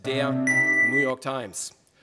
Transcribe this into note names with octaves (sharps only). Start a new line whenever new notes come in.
C3 C4 D4
D#4 G4 B6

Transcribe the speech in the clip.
der New York Times.